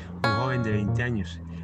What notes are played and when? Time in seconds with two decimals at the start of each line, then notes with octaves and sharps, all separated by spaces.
0.24 C#4
0.72 A2
0.88 A#2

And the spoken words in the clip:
un joven de 20 años